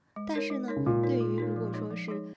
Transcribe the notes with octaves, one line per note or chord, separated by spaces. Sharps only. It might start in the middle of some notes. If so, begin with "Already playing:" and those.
G#3
D#4 A#4 C#5
G#3
D#4 A#4 C#5
C#3
A#2 G#3
D#4 A#4 C#5
G#3
D#4 A#4 C#5
F3
G#3 D#4 G#4 C#5
F3
G#3 D#4 G#4 C#5